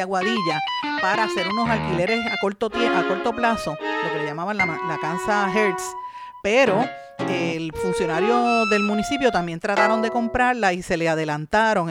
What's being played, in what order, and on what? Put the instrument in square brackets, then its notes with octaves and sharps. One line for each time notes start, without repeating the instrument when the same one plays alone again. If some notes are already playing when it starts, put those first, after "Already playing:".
[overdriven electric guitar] F#4
C6
G5
B5
D4
D#5
F4
E4
C6
D#2
F5
F5
[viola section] C#4 F4 G#4
D#5
D#4 G#4 A4 A#5
[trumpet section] F#4 [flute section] B5 [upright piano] C7
[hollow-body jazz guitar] D3 D#3 F3 F#3 A#3 C4
C#5 D#5 F5
C3 F3 C#4 E4 G#4
[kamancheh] A#4
F#4 G#4
E6
F5
[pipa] B2 E5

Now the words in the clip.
Aguadilla para hacer unos alquileres a corto, a corto plazo, lo que le llamaban la, la casa Hertz, pero el funcionario del municipio también trataron de comprarla y se le adelantaron.